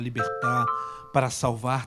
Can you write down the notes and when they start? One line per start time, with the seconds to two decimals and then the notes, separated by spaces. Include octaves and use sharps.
0.18 A4 C5 F5 E6 G6
0.42 D6 F6
0.56 D6
0.67 C6 E6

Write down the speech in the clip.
libertar, para salvar.